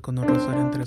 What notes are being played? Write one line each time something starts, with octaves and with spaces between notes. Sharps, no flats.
D4
C4
D4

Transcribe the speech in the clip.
con un rosario entre